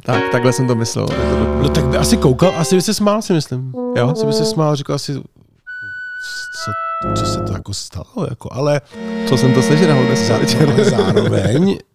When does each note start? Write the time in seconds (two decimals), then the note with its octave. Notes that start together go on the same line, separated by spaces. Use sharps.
0.13 C#4 F#4 A#4
1.10 D2 G3 C4
2.43 G4 C5
3.74 B3
4.15 A3
5.67 F#6
6.58 E5
7.03 G#1 F3
8.95 F#3 A3 A#4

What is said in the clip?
Tak, takhle jsem to myslel. to do- do- No tak by asi koukal, asi by se smál, si myslím. jo? Asi by se smál, říkal si, co, co se to jako stalo, jako, ale Co jsem to sežral dneska Za, večer. no, ale zároveň,